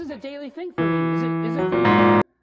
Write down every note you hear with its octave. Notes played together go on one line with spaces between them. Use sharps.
E3
F#3
A#2
G#2
A#2